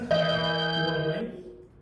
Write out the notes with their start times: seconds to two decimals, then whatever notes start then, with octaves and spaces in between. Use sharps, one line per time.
0.11 E3 A#4 D#5 G6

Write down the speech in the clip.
you want a blankie?